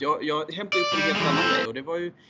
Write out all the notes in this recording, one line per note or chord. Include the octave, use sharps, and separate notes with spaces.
D5
G3
E3 G#3
C4 A4